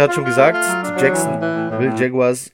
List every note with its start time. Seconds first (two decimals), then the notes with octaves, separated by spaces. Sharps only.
0.08 F4
0.23 F4
0.37 A3
0.52 F4
0.66 F#3
0.81 D4
0.96 F#3
1.11 E3
1.25 A2
1.40 E3
1.55 A2
1.70 A2
1.84 A2